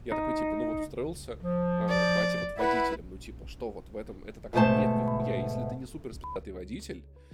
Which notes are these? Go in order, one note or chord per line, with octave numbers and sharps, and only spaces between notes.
D#4
F3
D5
E4 B4 E5 F#5
D2 G#2 B2 A3 C5 A5